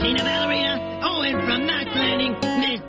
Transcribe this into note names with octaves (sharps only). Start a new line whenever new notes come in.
E4
C#4